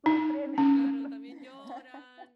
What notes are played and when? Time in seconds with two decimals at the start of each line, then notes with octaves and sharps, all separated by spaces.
0.06 D#4
0.58 C#4